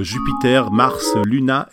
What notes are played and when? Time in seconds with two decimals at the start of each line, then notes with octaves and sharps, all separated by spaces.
0.12 A3 C#4 D#6
0.27 C4 G#5
0.75 G#4 A#4 D5
1.01 D#4 E4 G#4 B4 C#5 A#5